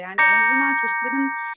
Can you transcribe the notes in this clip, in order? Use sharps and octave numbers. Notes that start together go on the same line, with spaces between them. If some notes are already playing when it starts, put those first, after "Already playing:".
A#5 D6 G6 A#6 C#7